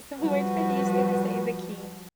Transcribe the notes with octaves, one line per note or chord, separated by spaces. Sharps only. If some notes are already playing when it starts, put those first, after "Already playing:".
F3 G3 F#4 B4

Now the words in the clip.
sou muito feliz de ter vocês aqui. Então